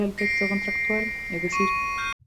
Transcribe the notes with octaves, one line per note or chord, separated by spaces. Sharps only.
A#6 C7 D7
C#6 D#7
F6 G6 D#7